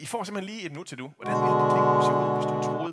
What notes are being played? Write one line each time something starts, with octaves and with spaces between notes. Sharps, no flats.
B2 D3 G#3 F#4